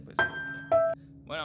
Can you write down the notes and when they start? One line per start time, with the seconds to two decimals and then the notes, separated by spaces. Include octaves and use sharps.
0.19 G6
0.72 E5